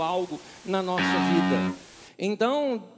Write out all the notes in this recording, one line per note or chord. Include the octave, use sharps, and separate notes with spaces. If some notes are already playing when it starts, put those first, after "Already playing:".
F#2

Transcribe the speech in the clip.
algo na nossa vida. Então,